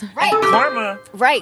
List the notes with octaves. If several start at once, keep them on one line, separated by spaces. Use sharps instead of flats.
G#5
A4
G4
C5